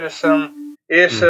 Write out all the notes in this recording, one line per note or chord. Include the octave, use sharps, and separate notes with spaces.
D4